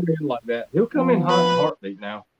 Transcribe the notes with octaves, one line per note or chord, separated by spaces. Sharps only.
F3 B3
B4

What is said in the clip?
like that. He'll come in hot in a heartbeat now.